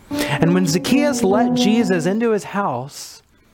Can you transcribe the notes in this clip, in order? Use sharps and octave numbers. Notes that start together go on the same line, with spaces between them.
D4
C#4
C4
B3
A#3
B3
B3
C4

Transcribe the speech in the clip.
And when Zacchaeus let Jesus into his house,